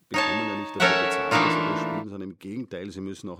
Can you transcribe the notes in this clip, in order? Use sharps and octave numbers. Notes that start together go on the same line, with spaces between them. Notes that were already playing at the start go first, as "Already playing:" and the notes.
D#4 C#5 A5
C#4 A4 A#4 C#5 E5 F#5
E3 A3 A#3 D4 D#4 F4